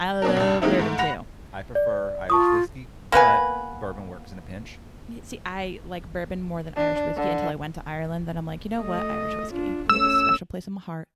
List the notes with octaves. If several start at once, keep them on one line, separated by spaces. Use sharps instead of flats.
B2 C4 D4 A#4
C#2 G2
D#3 G#3 A#3 C4 D#4 E4
G#2 A3
F#5 B5 A#6 F7
D5
F4 A5 C#6 D#6
A#3 B3 B4 G#5
D4
D3
A3 D#5
D4 F4
A3 C#4 E6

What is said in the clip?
I love bourbon too. I prefer Irish whiskey, but bourbon works in a pinch. See, I like bourbon more than Irish whiskey until I went to Ireland. Then I'm like, you know what? Irish whiskey. You have Yeah. a special place in my heart.